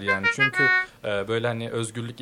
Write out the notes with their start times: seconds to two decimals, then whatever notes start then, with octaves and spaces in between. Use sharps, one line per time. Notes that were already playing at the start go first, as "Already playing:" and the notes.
0.08 C5
0.24 A#4
0.40 G#4
0.55 F#4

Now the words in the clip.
yani. Çünkü e, böyle hani özgürlük